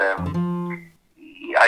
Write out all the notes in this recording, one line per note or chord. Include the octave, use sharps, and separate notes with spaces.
F2
D3
F3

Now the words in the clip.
um, I